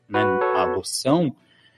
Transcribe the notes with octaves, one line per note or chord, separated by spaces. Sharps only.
F#4 B4
A4 C#5